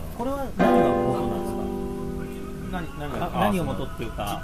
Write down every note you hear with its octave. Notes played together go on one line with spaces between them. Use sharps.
G3 B3 F4 G4 G#4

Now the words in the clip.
これは何が元なんですか？何何あ何を元っていうか？